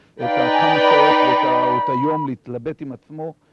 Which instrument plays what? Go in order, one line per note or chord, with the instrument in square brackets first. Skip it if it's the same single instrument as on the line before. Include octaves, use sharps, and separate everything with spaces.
[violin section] D#4 B4 D5 G5 [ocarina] F5
[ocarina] G#5
B5